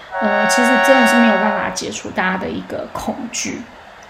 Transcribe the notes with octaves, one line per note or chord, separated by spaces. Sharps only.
C#5 E5 F#5 G5 A#5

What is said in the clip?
呃，其实真的是没有办法解除大家的一个恐惧，